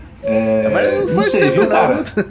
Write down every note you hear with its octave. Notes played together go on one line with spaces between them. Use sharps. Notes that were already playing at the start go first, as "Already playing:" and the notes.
C#5
C5
B4
C#5
C5